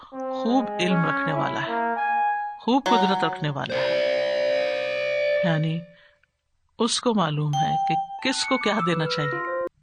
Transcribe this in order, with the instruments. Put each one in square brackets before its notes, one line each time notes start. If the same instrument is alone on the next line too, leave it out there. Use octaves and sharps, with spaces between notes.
[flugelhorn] C4
G#3
C#4
E4
A#3
G#5
[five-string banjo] F#3
[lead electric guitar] C5 D5
[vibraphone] G5
[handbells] A5
F#6
C#7
D6
E6
B4
F6
A#6
F4
C5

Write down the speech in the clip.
خوب علم رکھنے والا ہے، خوب قدرت رکھنے والا ہے۔ یعنی اس کو معلوم ہے کہ کس کو کیا دینا چاہیے۔